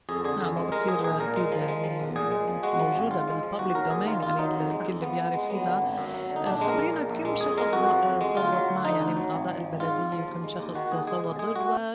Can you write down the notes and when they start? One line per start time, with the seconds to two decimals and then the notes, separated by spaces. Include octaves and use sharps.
0.09 F2 G#4
0.24 D3 G#4
0.41 F2
0.57 G#3
0.72 G#3 A#4
0.88 F3 G#4
1.04 A#1 G#4
1.20 A#2 A#4
1.36 G#3
1.52 F3
1.68 G#3
1.84 F3
2.00 B1
2.16 A#2 G#4
2.31 G#3
2.48 F3
2.63 G#3 F#4
2.79 F3
2.95 G#1
3.11 G#2 F4
3.28 G#3
3.43 F3
3.59 D#2 F#4
3.75 F#3 A#4
3.90 D#2 G#4
4.07 D#3 F4
4.22 D#2 F4
4.39 F#3 D#4
4.55 F2
4.71 G#3
4.86 F2
5.02 F3 B3
5.18 F2
5.34 G#3
5.50 F#3 B3
5.66 D3
5.82 G#1
5.98 F#2
6.14 F#3
6.30 D3
6.36 D#4
6.46 A#1 D4
6.61 G#3
6.69 A#4
6.78 A#1
6.94 A#2
7.09 A#1
7.25 G#3
7.41 F2 G#4
7.57 G#3 A#4
7.73 F2 F#4
7.89 F3
8.05 F2
8.21 G#3
8.37 D2 F4
8.52 F#3
8.69 D2
8.85 D3 D#4
9.01 D2
9.17 F#3
9.32 G#1
9.49 F3
9.65 G#1
9.80 G#2 F4
9.96 G#1
10.12 F3
10.28 D#2
10.44 G#3
10.59 D#2
10.75 D#3 F#4
10.91 D#2 G#4
11.07 G#3 G#4
11.24 B1 G#4
11.39 G#3 G#4
11.56 F#4